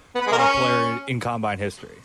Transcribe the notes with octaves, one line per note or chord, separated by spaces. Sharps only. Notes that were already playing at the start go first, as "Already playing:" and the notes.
B3
B4
G#3
A#4
C#4